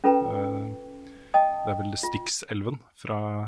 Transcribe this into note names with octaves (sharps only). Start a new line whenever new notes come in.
C#4 F4 A4 B4 G5 A#5
D#5 G5 A5 D#6
F4